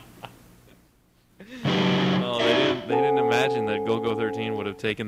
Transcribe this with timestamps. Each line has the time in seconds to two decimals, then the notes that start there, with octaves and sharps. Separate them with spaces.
1.65 C#3 F#3 D#4 G4 B4
2.40 D#4 E4 F#4 D5 E5
2.90 C#4 A4 C5 F#5 G#5 A5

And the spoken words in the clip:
Oh, they didn't. They didn't imagine that Golgo 13 would have taken